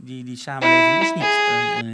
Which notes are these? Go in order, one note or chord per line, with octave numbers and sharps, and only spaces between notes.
E4
G#4